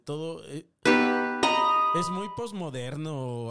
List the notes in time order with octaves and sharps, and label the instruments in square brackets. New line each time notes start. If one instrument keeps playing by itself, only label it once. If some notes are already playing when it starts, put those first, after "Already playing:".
[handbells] B3 D#4 F#6 [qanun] G4 B4
[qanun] D#5 A#5 [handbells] B5